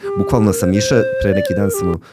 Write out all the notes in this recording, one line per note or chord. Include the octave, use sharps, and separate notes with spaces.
G4
A#4
C5
C5
D5
C5
A#4
G4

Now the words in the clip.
Bukvalno sam išao, pre neki dan sam